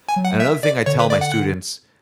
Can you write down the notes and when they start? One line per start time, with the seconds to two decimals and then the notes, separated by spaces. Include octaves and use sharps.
0.09 G#5
0.16 F#3
0.25 F#5
0.40 E5
0.63 D5
0.86 D3 C#5
0.99 B4
1.10 D5
1.21 F#5